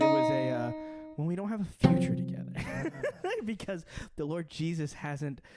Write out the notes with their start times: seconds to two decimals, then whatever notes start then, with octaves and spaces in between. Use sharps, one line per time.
0.01 D#4
1.84 C3 F3 F#3 C4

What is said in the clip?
It was a uh, when we don't have a future together because the Lord Jesus hasn't,